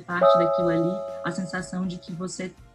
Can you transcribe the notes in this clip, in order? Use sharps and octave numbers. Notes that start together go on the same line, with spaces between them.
C#5 E5 G#5 D#6 E6